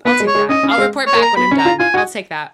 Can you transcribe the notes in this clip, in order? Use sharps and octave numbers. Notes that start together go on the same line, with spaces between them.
B3 B4
G#3
C#5
G#3
C#4 D#5
C#4
F5
G#3
C#5
A#3
A#5
B3 B5
C#4
A#5
F4
F4 G#5
F#4
G#5